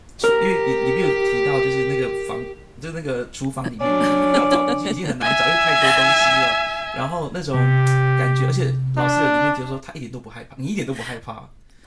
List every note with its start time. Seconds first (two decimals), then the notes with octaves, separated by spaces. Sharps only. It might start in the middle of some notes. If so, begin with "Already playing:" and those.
0.24 G4 A#4
3.80 F#3 C#4 D4 D5
5.21 E5 G#5
7.54 C3 G4
8.98 D4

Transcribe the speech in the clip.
出，因为里里面有提到就是那个房。就那个厨房里面，就是要找东西已经很难找，因为太多东西了。然后那种感觉，而且老师有里面觉得说他一点都不害怕，你一点都不害怕。